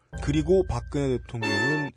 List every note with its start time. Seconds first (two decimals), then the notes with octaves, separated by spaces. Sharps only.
0.13 A#1 E2 G6
1.42 F#2 F#3 C#4 E4 G#4 A5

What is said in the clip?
그리고 박근혜 대통령은